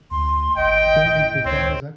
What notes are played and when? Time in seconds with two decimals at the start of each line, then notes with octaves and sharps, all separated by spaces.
0.11 D2 C6
0.57 G#1 D#5 G5
1.04 A2
1.45 C#2 C4 C#5